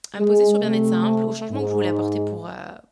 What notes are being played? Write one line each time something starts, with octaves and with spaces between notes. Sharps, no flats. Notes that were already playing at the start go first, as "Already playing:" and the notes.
G#3
C3 A3
G#2